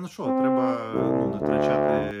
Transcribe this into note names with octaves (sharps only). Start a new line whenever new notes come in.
C4
C2
D2